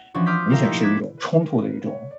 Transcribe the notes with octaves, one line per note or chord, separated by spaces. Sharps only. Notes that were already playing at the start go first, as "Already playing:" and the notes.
E3 F3 C#4 D4 F#4
C6 D6 D#6 F6 G6 B6
F4 G4 A4 A#4 E5 F5
A3 A#3 D#4 E4
D6 F#6 G#6 B6 E7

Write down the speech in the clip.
啊，明显是一种冲突的一种